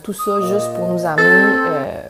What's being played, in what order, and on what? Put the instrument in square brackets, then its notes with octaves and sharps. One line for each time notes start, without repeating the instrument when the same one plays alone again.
[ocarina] D#6
[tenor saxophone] A#2 [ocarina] D#5
[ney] C4 [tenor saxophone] A4 [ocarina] E6 [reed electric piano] A6